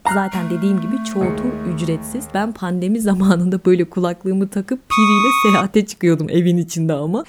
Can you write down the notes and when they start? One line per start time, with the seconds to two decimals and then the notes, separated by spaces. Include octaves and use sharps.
0.07 A#5 F6 F#6 C7
0.32 A3
1.21 D#2 G#3 C#7
4.91 C#6 D#6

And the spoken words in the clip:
Zaten dediğim gibi çoğu tur ücretsiz. Ben pandemi zamanında böyle kulaklığımı takıp piriyle seyahate çıkıyordum evin içinde ama.